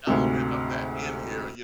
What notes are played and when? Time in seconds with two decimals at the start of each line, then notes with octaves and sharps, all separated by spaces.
0.07 D2 G#2 C3